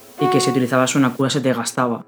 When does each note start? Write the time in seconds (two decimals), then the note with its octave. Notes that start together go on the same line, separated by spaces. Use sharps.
0.19 F#4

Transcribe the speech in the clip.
y que si utilizabas una cura se te gastaba.